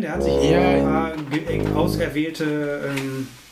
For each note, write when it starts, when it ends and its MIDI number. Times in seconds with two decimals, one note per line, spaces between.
0.15 1.07 37
1.48 2.03 32